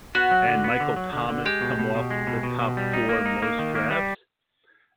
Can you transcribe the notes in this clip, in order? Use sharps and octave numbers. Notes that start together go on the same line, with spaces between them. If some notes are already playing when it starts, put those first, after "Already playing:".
B3 F#4
F#3
D3
B3
D3
F#3
D3
D3
G#3 G4
B2
B2
B2
G#3
B2
B2
B2
G3
D#4
A#3
D#4
A#3
D#3
A#3
G3